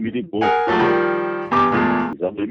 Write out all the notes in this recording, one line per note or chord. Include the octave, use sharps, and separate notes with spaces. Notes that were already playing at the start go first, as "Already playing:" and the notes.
G#4 A#4 F#5 G#5
F3 F#3 A3 A#3 F#4
D#3 F3 G3
E2 G2 G4 D6
E2 A#2 G#3 A3